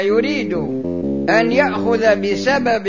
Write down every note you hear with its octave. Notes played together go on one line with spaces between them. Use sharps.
G#2
D2
C3
F2
C#2
E3
F#2
G2
G2
G2
E1